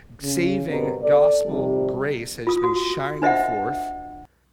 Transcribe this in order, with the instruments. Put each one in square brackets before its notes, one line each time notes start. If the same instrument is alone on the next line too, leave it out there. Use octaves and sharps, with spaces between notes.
[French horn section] C#3
G2 B2 G3 C4 A#4
A4 D5
F2 C3 D#3 G3
[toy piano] F4 D#6
F#4
D4 C5 D#5 E5 F#5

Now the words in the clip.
saving gospel grace has been shining forth.